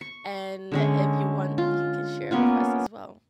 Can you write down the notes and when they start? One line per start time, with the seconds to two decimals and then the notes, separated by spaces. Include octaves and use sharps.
0.01 C#6
0.72 D3 G#3 C#4
1.58 F4
2.31 A#3 B3 C#4 F4